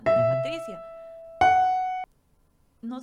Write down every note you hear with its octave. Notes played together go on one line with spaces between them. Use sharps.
E5
F#5